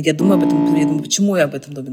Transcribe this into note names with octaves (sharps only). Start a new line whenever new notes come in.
A#1